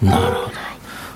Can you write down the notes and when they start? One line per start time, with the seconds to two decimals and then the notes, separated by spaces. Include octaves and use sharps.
0.07 G5
0.11 F#5
0.16 A#4
0.20 G4
0.24 B4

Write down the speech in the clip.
なるほど。